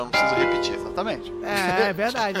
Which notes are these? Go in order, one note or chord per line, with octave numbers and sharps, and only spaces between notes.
G3 G#3 F5
F4 B4 F5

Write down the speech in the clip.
Eu não preciso repetir. Exatamente. É, é verdade.